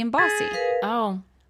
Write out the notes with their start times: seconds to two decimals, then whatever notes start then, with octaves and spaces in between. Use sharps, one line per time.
0.18 G#4 G#6 A6 B6
0.53 A#4 B4 F5